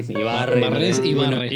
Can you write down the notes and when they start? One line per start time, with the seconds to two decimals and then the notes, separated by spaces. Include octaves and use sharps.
0.15 C#5
0.50 B3
0.92 C3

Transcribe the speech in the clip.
y barre. Barres y Bueno, barre.